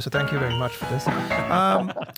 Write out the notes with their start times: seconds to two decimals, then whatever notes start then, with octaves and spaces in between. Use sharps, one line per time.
0.14 C2 G#3 C#5 F6 F7
0.37 E2
0.50 A#4 F7 F#7
0.81 A#1 B4 G#5
1.08 B2 E3 G3
1.30 D#1 A1 C#5 D#5 E5 C7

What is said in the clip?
So thank you very much for this. Um,